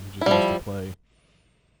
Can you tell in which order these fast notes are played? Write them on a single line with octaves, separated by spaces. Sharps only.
E4 G3 F3